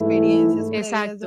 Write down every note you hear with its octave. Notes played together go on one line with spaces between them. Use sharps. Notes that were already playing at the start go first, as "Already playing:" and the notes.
Already playing: G#2 E3 A3 E4